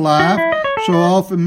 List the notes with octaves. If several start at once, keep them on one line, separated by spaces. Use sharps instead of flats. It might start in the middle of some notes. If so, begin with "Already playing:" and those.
F#4
E4
D#5
C#5
A4
D5